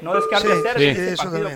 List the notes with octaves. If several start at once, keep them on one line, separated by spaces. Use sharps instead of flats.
A4
A4